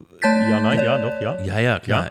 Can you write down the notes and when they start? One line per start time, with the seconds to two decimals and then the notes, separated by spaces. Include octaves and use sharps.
0.22 A3 C#5 A5 G6 A6 B6
0.78 C#5 D5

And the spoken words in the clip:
Ja, nein, ja, doch, ja. Ja, ja, klar.